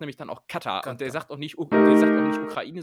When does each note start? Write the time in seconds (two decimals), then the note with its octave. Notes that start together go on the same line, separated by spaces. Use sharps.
1.72 A3 D#4 G4 A#4